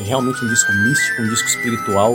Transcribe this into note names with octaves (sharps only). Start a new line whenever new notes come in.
D#6
F#6
G6
B6
A6
F#6
E6
B6
C7
B6
E6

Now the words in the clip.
realmente um disco místico, um disco espiritual,